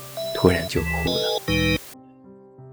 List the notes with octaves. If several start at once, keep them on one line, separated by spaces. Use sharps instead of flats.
E5
D2 E3
A4 B4 D#5 G#5
C#2 A2 D#3 G3 D#4 B4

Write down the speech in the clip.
突然就哭了。